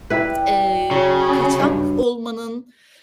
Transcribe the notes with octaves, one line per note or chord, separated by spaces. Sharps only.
G3 E4 G4 B4
C#3 F#3
G2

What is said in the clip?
e, kaçak olmanın